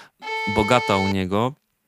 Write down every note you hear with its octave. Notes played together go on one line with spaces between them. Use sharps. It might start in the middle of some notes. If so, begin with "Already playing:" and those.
A4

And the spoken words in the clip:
bogata u niego,